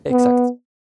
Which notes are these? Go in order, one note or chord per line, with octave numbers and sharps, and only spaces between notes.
B3